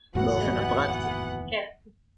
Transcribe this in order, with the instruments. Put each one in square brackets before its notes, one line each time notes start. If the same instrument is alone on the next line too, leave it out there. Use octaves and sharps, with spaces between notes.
[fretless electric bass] F1 D#2 [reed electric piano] G#2 F#4 [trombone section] E3 B3 [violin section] F#5